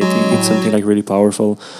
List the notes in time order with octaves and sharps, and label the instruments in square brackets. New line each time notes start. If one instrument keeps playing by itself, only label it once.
[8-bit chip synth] F#3 F#4 [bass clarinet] G#3
[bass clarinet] A2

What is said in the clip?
I think it's something like really powerful